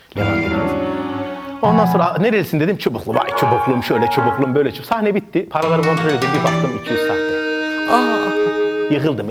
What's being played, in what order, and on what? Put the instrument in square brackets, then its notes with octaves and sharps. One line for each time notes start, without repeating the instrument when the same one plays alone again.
[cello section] E2 G3 F5 [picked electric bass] G#2
[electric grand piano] F#3 D4 [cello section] C#4
[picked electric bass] B2 F3 F#3 [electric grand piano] F#5 G#5 B5
[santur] F#4 C#5
G#3 A#4 C#5
G5
G5
A#4 G#5
A3 C4 C#4
[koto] E3
F#4
A#3
F#5
G4
E3
D5
[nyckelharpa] D#4 [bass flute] A#4
[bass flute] G#4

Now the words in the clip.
Levan dediğimiz. Ondan sonra "Aa, nerelisin dedim. Çubuklu. Vay çubukluğum şöyle çubukluğum böyle çubuk. Sahne bitti. Paraları kontrol edeyim. Bir baktım 200 sahte. Aa, Yıkıldım.